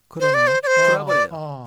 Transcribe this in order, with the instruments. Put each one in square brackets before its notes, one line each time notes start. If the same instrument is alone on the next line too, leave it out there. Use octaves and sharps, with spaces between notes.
[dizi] C5
D5
C5
D5
C5
D5